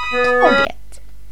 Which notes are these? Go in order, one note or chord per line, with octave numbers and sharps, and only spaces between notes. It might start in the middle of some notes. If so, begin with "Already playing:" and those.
Already playing: B5 D#6
B3
C#6
C#4 B5 D#6